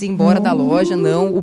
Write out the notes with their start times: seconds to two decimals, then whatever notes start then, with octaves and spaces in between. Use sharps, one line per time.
0.17 G3
0.34 G#3
0.44 A#3
0.50 C4
0.69 D4
0.76 D#4
0.82 F4
0.99 G4
1.14 G4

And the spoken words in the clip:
ir embora da loja, não. O